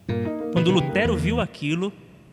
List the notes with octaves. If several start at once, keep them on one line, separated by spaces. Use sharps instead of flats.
G2 A#2 A#3
D#4
A#3
B2 D#3 B4
B2 D#3
G4
C#3 E3
G2 A#3
E2 A#3
A#3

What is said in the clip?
Quando Lutero viu aquilo,